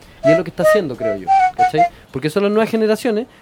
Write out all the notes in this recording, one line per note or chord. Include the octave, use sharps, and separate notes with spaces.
E5
D#5
E5
G5
F#5
F#5
F5